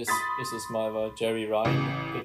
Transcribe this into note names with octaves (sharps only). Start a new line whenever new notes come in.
B5 C6 D#6 A6 B6
A1 C#3